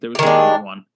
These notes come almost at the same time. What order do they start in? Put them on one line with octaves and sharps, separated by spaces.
G4 D#3 G#3 D4